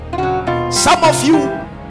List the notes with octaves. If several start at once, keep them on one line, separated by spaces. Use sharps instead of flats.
F4
C#3 F#3 F#4
B2 F4
G3
C3 F4
E3 G3 G4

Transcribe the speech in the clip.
Some of you,